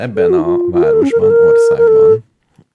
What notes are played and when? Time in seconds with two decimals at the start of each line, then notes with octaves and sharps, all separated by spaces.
0.16 A4
0.30 F#4
0.38 D#4
0.45 F4
0.74 F4
0.83 A#4
0.93 A4
1.02 C#4
1.12 A#4
1.21 A4
1.30 A#4
1.78 A#4
1.88 A4